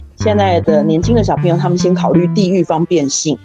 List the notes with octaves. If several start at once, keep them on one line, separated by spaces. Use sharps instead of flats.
G2
G#3
G#1
D3
F3
E3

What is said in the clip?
现在的年轻的小朋友，他们先考虑地域方便性。